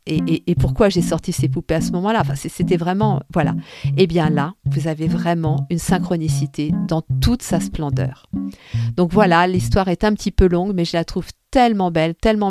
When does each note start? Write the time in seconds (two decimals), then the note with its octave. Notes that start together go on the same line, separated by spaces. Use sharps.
0.16 F3 C4
0.57 C3
0.98 F3 A#3 C#4
1.38 C3
1.79 F3 A#3 C#4
2.20 C#3
2.62 E3 G#3 C4
3.02 C#3
3.43 E3 G#3 C4
3.84 C#3
4.25 F3 A#3
4.66 C#3
5.06 F3 A#3
5.47 C#3
5.89 F3 G#3 C#4
6.28 C#3
6.69 F3 G#3 C#4
7.10 C3
7.51 G3 C#4
7.92 C3
8.33 G3 C#4
8.74 A#2
9.15 F3 A#3
9.56 A#2